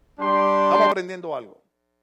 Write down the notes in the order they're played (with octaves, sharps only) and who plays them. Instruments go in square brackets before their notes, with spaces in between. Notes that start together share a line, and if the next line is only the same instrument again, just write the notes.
[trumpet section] G3 D4 G4 C6